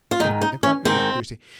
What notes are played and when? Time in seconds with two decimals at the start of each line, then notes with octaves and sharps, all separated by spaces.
0.11 F4
0.20 D#3 D#4
0.24 G#2
0.41 D#4
0.63 C#4
0.85 G#2 D#3 C4